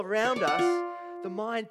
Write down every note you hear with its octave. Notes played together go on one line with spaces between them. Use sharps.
C#5
D5
F#5
F4